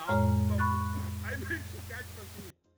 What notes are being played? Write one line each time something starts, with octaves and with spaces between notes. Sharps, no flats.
F2 A2 G#3 C#5 A#5 F6
B5 C#6 F#6 A6